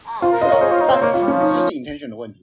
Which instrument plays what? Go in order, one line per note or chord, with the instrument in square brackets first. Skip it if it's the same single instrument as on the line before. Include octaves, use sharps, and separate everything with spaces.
[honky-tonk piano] F4 [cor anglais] C5
[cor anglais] A#4
[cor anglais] C5 [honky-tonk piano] D#5
[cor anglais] A#4 [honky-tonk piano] C#5
[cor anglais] G#4 [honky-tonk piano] C5
[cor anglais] F4
D#4
[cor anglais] C4 [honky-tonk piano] C5
[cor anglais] A#3 [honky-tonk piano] C#5
[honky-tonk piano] F4
[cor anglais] G3
[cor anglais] F3 [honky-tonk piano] C#4
[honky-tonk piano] D#4